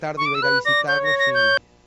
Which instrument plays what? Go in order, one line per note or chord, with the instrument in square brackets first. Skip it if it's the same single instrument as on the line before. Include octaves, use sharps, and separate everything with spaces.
[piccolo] C#6
D6
E6
[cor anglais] B4 [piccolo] F#6
[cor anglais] D5 [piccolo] A#6
[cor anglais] C#5 [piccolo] G6
[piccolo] A#6
A#6
G6